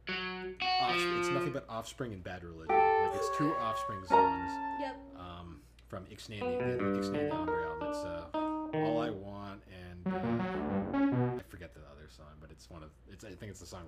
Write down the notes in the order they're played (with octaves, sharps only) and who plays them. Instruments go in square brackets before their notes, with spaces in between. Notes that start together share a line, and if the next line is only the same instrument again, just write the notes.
[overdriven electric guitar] F#3
F#4
F3
[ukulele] G4 [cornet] A4
[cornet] C#5
[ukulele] C#4 A#4 A#5 [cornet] A5
[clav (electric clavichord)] B3
B2
G2
D3
D#4
A#4
D4
D#4
D#3
[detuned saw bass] F#3
A#2
F#3
D2
G2
F#1
C#4
B2